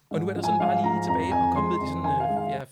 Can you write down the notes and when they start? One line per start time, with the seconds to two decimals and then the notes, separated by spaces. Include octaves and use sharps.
0.11 G#2
0.36 F3
0.44 G#5
0.60 G#2 F5
0.84 F3 A#5
1.08 F2 A#5
1.32 F2 G#5
1.56 G#3 C6
1.80 F2
2.04 D#3 G#5
2.20 F5
2.29 G#3
2.36 F5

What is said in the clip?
Og nu er der sådan bare lige tilbage og komme med de sådan, øh, ja,